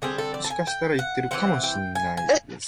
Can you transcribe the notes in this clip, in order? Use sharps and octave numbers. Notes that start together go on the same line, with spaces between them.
D3 G3 C4 G#4
A4
D5
A5
G#5
G5
F#5
E3 G#3 C4 F#5
G5
G#5
G#5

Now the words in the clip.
もしかしたら言ってるかもしんないえ、す。